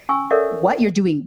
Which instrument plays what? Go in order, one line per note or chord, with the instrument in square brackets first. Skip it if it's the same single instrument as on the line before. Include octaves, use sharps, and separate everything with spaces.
[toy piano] C#4 G#5 C#6 E6
A4 A#4 C#5 D5 E5 F#5